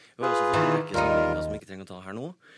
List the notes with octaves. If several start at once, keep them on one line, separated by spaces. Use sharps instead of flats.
F4 G#4 B4
D#3 E3
D#2 G3 D#4 F4 A#4